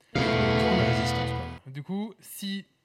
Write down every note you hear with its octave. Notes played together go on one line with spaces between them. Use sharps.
E2 B2 A3 B3 F5